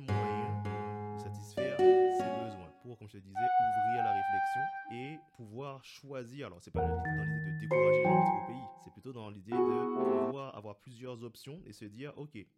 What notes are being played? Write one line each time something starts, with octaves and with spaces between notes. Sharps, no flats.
G#2
G#2
D5
F#4
C#4
F#5
G5
E2 A#4 F#5
D#3 A6
F#4 C5 C6 C#7
E3 F#3 G5 G#5 A#5
B3 E4 F#4 G#4 C#6
C3 A3 G4